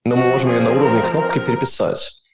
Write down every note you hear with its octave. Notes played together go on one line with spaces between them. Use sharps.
F3 C4 F#4
G#4
A#4
A#4